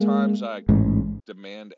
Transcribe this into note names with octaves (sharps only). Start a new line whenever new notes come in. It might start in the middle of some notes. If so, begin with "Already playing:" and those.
Already playing: G#3 A#3
A1 G#2